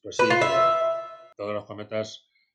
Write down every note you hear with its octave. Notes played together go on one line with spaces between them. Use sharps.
B4
F4
E5